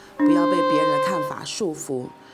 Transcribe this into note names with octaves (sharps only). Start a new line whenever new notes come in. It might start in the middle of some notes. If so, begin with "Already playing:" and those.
D4 C5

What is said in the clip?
不要被别人的看法束缚，